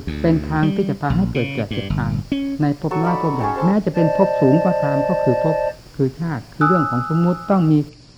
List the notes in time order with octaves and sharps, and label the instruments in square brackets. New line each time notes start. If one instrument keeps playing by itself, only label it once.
[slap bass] D2
G3
A#1
C#3
G2
G1
C#4
[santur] F#3 A4 C#6
D#4 D5 B5
C#5
C#4 G#4 A4 G5
C5 A5 E6
[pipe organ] C5 D5 D#5 A5
[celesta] G#5 D#6 E6 F#6